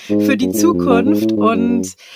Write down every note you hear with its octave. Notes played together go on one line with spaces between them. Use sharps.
G#2
F#2
A2
G#2
F2
F#2
G#2
A2
G#2
F#2
F#2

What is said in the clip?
für die Zukunft und